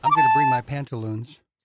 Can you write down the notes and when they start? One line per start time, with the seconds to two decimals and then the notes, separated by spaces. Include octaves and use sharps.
0.05 A#5
0.11 D6
0.16 A5